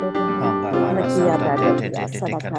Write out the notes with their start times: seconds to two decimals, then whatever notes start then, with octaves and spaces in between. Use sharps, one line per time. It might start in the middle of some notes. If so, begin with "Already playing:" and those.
Already playing: G3 D4 G4
0.15 D4 G4
0.28 G3
0.43 D4 G4
0.73 G3 C4 F4
1.04 C4
1.18 G3
1.33 D4
1.57 G4
1.62 D3 C4 F4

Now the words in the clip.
Amba bara santa te te